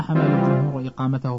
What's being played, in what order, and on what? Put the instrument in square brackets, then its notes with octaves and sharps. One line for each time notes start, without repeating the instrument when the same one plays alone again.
[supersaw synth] E3 G3 C4 F4